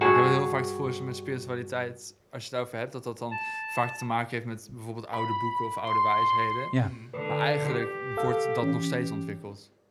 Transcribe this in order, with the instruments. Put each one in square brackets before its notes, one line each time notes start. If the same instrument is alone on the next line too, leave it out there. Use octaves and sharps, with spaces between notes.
[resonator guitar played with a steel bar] G2 F#4 G#4 A5
[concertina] A5
[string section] B5
C6
[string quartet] D3 [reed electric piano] B4
[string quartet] G4
[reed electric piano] A4 F5 E6
E3 C#4